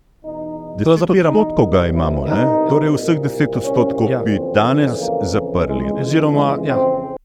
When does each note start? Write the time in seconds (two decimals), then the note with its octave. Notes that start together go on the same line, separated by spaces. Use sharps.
0.25 E2 B2 D#4
1.27 D#4
1.61 C2 B2
1.95 E4
2.28 D#4
2.97 C2 A#2
3.64 C#4
4.32 F2 C#3 E3 C4
5.00 A#3
5.68 F2 C#3 E3 G#3
6.35 G#3
6.70 C4